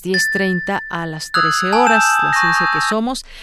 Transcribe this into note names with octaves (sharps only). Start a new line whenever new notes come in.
A6
D#6 E6 F#6 G#6
G#5 A5
G6 E7
C#6 G6 A#6
D#6